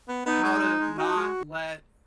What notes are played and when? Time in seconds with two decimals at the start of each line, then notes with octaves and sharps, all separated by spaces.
0.09 B3
0.27 B3 D#4
0.44 G#3
0.62 G#3
0.80 G#3
0.98 D#4 F#4
1.17 G#3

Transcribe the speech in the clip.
how to not let